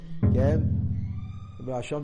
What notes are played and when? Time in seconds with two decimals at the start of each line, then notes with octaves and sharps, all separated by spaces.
0.23 E2 G2 B2 G#3